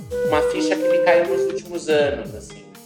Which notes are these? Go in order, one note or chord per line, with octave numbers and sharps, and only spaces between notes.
B4
D#4
C5
C5
G4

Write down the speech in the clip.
uma ficha que me caiu nos últimos anos, assim